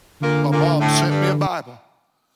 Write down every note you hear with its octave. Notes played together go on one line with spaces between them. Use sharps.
A#2 D3 A#3
A#2 A#3
A2 A3
G2 G3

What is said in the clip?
My mom sent me a Bible